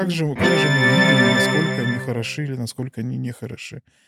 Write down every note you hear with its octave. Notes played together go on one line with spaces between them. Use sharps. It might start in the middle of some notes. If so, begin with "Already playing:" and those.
C3 G3 A6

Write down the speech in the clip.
как же, как же мы видим, насколько они хороши или насколько они не хороши.